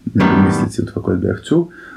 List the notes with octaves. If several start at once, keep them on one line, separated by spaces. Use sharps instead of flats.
F#2 A2 D#3 G3 B3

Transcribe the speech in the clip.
недомислици от това, което бях чул.